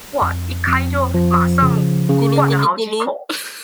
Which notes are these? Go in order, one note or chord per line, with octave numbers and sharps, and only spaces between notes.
F2
F2
F3
C#3
C#3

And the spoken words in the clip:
哇，一开就马上灌了好几口，